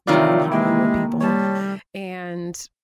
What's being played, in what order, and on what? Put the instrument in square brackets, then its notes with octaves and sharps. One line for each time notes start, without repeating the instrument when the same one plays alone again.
[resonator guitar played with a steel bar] A2 C3 D#3 [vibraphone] F4 C#5 E5 [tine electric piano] D5 F5
[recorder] G#3 [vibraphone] A#3 [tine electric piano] E4 G4
[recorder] G3 [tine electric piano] C#5 A5